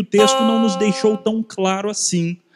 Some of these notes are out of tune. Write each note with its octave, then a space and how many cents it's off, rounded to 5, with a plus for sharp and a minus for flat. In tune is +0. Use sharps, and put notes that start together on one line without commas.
C4 +25